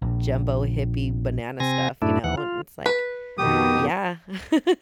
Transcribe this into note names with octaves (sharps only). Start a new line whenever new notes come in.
A#1
C3 C4 G#5 A#6
F#2 A2 A3 D4 E4
D#2 E3 F#5
F4
B4
F2 B2 D#3 G4 D#6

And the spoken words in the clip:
jumbo hippie banana stuff you know and it's like yeah.